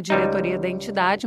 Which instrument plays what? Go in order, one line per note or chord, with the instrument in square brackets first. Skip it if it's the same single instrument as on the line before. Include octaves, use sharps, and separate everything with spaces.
[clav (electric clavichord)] C#2 G3 D#4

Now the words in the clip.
diretoria da entidade,